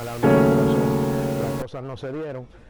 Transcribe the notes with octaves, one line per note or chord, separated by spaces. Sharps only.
D#2 C#3 F#3 A3 C#4 C#5